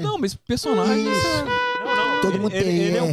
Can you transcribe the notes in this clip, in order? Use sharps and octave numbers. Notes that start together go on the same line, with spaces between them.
A4
C5
B4
B4